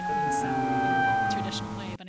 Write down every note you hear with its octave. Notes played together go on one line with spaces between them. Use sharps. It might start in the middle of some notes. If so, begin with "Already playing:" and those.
Already playing: G#5
D3
C#3
C3 G5
A#2
B2
A#2
A2
G#2